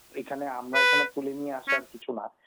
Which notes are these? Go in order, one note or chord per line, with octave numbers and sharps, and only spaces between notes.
B4
C#4